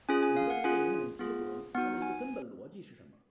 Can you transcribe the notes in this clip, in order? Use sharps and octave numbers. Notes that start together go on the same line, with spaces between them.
C#4 F4 G#4 G#5
G#5
F5
F#5
C#4 F4 G#4 G#5
B3 F4 G#4
B3 D#4 F#4 F#5
G#5